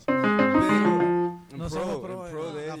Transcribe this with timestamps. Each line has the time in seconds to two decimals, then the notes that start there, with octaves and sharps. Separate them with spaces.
0.08 C4
0.24 G#3
0.39 C4
0.54 D#4
0.69 G#3
0.85 F3
1.00 F3